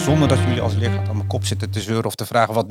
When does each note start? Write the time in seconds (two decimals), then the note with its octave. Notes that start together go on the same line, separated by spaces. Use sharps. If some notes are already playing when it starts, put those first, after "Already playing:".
Already playing: D#3 F3
0.09 F#2
0.26 G2
0.62 G2
0.85 G3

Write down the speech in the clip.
Zonder dat jullie als leerkracht aan mijn kop zitten te zeuren of te vragen wat